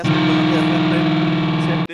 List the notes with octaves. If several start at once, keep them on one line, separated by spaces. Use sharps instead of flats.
D#3 F3